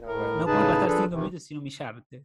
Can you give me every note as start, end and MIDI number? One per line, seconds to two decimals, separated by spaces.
0.07 0.43 45
0.07 0.43 70
0.46 0.85 45
0.46 0.85 49
0.46 0.85 63
0.46 0.85 68
0.46 0.85 71
0.46 0.85 81
0.86 1.05 53
0.86 1.05 62
0.86 1.05 68
0.86 1.05 69
0.86 1.05 71
1.11 1.26 48
1.11 1.26 51
1.11 1.26 52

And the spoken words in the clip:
No me acuerdo. No puede pasar cinco minutos sin humillarte.